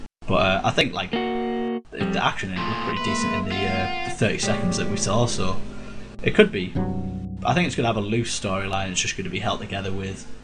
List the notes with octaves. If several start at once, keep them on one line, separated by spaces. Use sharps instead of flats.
A#3 F#4
F2 G3
A#2 A3 B5 C6 D#6
G#3 A#3 B4 E5
F4 F#5
A#2 G#3 G4 C#5 D5
C2 G2 F#3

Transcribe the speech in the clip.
But uh, I think like the action in it looked pretty decent in the uh, the thirty seconds that we saw, so it could be. I think it's going to have a loose storyline. It's just going to be held together with